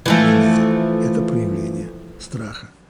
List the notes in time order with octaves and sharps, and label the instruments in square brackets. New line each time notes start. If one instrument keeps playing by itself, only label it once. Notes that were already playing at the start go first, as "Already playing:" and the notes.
[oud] E3 F3 A3